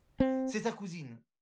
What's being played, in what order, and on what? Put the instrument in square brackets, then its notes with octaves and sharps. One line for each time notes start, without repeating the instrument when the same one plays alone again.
[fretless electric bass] C4